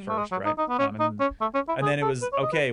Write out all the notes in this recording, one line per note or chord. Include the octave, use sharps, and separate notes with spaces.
A3
G#3
F#3
D#4
D#4
B3
C#4
D#4
C#4
A3
C#4
E4
G#4
A4
B4
C#5
D#5
B4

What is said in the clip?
at first, right? Um, and and then it was okay.